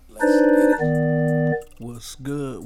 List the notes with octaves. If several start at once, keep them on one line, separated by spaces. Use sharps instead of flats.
D4 D#4 B4 C5 D5
D#3 B3 D5